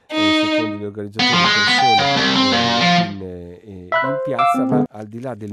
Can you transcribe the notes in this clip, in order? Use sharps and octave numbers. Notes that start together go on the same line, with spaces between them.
D#4
B3
F3
G#3
B3
G5
C#3
C2
C4
A#2
F3
E5 B5 F#6
C5
F5 D6 E6
C4
D3 G#3 B3